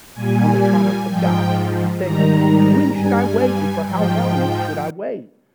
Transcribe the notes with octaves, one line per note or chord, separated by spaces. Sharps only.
A#2 G3 G#5
G#2 F3 G5
G#2 D#3 G3 A#5
G2 G3 G#5
G#2 F3 G5